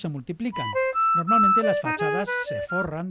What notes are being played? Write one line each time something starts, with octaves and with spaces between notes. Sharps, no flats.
B5
C5
E6
E6
D5
D#4
G#4
B4
D5
F6